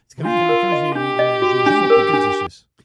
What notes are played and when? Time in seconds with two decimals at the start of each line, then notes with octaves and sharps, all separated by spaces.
0.25 D4 F4
0.49 A#4
0.72 D#5
0.95 D4 G4
1.19 D#5
1.42 F#4
1.66 D4
1.90 A#4
2.13 D4